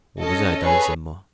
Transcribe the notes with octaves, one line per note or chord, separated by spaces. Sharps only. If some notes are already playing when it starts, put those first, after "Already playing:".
C#4 A4 D#5
G#4 A4 B4 C#5